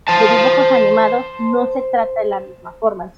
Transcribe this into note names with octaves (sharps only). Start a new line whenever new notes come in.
C5 A5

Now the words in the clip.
de dibujos animados, no se trata de la misma forma.